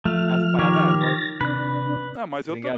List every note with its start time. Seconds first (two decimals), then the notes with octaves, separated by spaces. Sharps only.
0.05 F3 A3 F6
0.59 D#3 G4 C#5
1.01 A6 A#6
1.41 C3 D4 B4 F#6